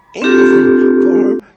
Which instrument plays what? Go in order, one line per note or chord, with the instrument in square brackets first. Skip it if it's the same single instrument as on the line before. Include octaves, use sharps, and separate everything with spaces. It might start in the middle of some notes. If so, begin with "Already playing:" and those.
[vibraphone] C4 D4 F4 G4 A4